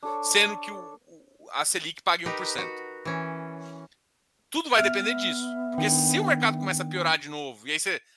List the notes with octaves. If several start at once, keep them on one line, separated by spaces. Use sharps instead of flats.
D4 A4 C#5
D#4 G4 A#4 B4
F#4
E3 C#4
B3 E5 F6
D#3 D4 G5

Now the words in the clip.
sendo que o, a Selic pague 1%. Tudo vai depender disso. Porque se o mercado começa a piorar de novo e aí você